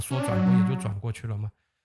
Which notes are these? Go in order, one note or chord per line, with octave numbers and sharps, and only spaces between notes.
C#4
D4
F#3